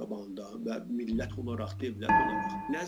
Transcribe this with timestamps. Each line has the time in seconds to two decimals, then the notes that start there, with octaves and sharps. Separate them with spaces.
1.12 G2 D#4
2.09 G3 D#4 A5